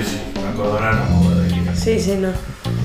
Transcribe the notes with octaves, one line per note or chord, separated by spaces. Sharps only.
F2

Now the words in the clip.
y si me acordarán, tampoco de aquí. Sí, sí, no.